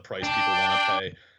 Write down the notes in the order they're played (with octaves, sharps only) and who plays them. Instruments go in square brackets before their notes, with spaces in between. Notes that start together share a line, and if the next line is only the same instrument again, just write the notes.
[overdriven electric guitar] D4 [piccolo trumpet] G5